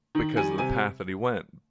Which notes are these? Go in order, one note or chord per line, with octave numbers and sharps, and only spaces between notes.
D#3
G3 G#5
C3 G#5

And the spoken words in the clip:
because of the path that he went.